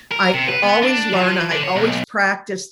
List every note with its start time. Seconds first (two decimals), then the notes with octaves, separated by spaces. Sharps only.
0.11 A#4
0.34 C3
0.49 B4
0.63 B3
0.83 D4
1.13 F3
1.52 D3
1.64 C#5
1.76 B1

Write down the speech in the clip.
I always learn. I always practice.